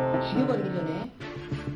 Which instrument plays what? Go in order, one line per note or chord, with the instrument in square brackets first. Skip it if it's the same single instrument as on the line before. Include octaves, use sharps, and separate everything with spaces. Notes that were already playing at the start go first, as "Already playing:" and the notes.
Already playing: [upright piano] C3 [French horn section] A3 C4 D#4 A4 C5
[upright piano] C3
D3